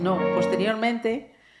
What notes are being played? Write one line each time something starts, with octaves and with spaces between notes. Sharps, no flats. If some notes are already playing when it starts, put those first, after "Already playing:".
Already playing: F#2 D#3 F#3 A#3 C#4
A#4 C#5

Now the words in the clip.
No, posteriormente